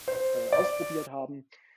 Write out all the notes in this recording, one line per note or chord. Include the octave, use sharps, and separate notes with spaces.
C5
D5